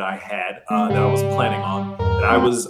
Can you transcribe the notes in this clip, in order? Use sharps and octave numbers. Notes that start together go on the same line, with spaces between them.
A3
G#2 C#3 G3
E2 G2 A#4
G#3 C4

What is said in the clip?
I had uh, that I was planning on, that I was,